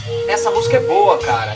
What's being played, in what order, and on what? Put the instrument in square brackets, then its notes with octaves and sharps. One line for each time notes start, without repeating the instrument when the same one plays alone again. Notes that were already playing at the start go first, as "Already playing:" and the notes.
[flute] A#4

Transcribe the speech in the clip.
Essa música é boa, cara.